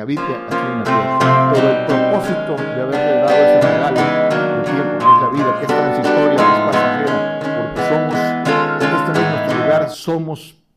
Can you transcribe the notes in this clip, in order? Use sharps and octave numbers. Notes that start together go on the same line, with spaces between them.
F3 A#3 C#4
F3 A#3 C#4
C3 F3 A3 C4
C3 F3 A3 C4
B2 G3 C4 D#4
B2 G3 C4 D#4
D#3 G#3 C#4
D#3 G#3 C#4
G3 B3 D4
G3 B3 D4
C#3 E3 G#3 B3 D#4
C#3 E3 G#3 B3 D#4
D#3 F#3 A#3 D4
D#3 F#3 A#3 D4
A#2 F3 G#3
A#2 F3 G#3
G3 B3 D4 F#4 A4
G3 B3 D4 F#4 A4
A2 F3 G#3 B3 D#4
A2 F3 G#3 B3 D#4
D#3 G#3 C#4
D#3 G#3 C#4
E3 G#3 B3
E3 G#3 B3
D#3 G#3 C#4 F4 A4
D#3 G#3 C#4 F4 A4
A2 E3 G#3 B3 D#4
A2 E3 G#3 B3 D#4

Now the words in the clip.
habite aquí en la tierra. Pero el propósito de haberle dado ese regalo de tiempo, que es la vida, que es transitoria, que es pasajera, porque somos, este no es nuestro lugar, somos